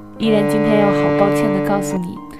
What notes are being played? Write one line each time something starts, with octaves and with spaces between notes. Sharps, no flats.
D3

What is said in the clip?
依然今天要好抱歉的告诉你，